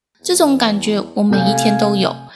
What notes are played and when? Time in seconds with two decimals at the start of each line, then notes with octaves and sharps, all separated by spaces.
0.22 E2
1.31 C3 A3 F5 G#5 G6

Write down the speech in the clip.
这种感觉我每一天都有。